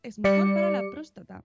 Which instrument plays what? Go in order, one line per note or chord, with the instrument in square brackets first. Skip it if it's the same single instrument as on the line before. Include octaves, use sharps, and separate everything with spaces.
[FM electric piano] G3 D5 C#7